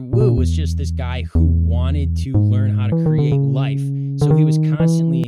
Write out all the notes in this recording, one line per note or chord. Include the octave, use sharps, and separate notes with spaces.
A#2
B2
A#2
E2
E2
G#2
E3
D#3
D3
C#3
D3
D#3
E3